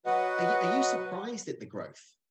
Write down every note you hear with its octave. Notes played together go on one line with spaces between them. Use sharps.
F#3 F#4 B4 D#5 F#5